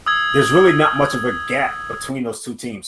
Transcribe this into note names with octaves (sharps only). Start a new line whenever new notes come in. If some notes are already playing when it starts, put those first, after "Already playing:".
D#6 E6 G#6